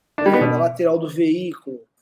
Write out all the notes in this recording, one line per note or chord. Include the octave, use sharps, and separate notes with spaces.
D4
G3
B3
B2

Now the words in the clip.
né, na lateral do veículo,